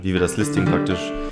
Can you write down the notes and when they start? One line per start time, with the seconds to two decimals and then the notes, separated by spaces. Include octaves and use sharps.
0.16 C3
0.41 D3
0.56 F3
0.66 D3 G3
0.90 A3 D4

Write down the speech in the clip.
wie wir das Listing mhm. praktisch